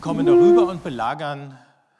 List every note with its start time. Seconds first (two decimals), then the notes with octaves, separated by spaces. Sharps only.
0.05 D4
0.11 A3
0.18 C#4
0.24 F4